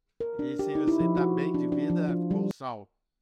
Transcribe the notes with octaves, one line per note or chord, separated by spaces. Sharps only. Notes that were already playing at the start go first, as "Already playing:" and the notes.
A#4
D4
G4
D#4
E4
F3
F#4
D4
D4
F3
F4
G3